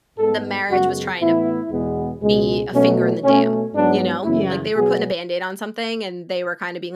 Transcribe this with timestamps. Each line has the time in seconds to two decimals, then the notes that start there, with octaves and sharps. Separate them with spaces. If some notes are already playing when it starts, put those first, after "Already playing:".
0.17 G#2 G#3 B3 A4
0.68 F#2 C#3 G#3 B3 F#4
1.19 A2 E3 B3 E4
1.70 E2 B2 G#3 B3
2.21 C#2 B2 G#3
2.71 B2 F#3 A3 C#4
3.23 B2 A3 C#4
3.74 G#2 F#3 B3 D4
4.24 F#2 C#3 E3 E4
4.75 B2 F#3 B3 G#4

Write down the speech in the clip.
the marriage was trying to be a finger in the dam. You know, Yeah. like they were putting a band aid on something and they were kind of being